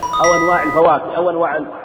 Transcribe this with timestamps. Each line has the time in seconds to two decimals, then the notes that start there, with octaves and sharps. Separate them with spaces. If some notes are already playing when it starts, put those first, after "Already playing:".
0.03 B5
0.13 D#6
0.24 B6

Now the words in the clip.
أو أنواع الفواكه أو أنواع